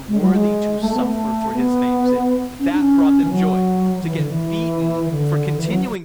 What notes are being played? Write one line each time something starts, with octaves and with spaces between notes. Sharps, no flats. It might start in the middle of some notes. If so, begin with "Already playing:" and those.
G#3
F#3
G#3
A3
B3
A3
B3
C#4
D4
C#4
E3
F#3
E3
D3
E3
D3
D3
E3
F#3